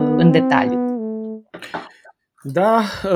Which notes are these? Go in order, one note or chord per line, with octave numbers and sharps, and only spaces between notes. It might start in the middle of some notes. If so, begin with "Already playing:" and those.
Already playing: B3
C4
B3
A3